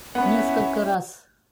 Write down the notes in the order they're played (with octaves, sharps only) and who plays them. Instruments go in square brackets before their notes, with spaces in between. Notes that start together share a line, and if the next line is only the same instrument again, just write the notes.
[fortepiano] B3 [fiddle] C#4 E4 [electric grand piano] F#5 B5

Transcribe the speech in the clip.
несколько раз